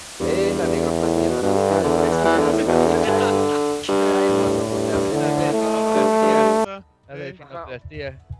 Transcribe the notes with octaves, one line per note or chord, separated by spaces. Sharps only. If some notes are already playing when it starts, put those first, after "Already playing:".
E2 G2
E2
A2
A2
B2
G2 B2
D3
E3
E2 D3
D3
E3
E3
D3
A2
E2 B2
D3
G2 D3
G2
A2
G2
G2
A2 D3
A3
G2
G2
G2